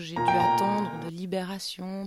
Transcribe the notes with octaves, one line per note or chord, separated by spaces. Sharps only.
A#2 A#5
G5
A#5